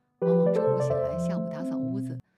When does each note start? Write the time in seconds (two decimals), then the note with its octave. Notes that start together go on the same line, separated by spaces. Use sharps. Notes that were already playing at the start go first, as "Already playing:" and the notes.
0.22 F3 G4 B4
0.45 A3 D5
0.56 A4 C5
0.67 C3
0.80 D5
0.90 E2 C5 E5
1.13 F3
1.37 A3
1.60 C4
1.83 B2